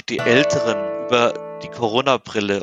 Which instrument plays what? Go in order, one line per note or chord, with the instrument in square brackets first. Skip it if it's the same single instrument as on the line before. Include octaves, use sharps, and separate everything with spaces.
[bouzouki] E3 A3 D4 D5